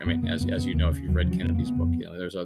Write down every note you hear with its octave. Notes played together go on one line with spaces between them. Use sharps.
F#2 B3
C#3 A#3
F#2 B3
C#3 B3
D#2 A#3
C#3
D#2 F#3
F3
C#3 F#3
F2 B3
A#3
C#3
B3
F2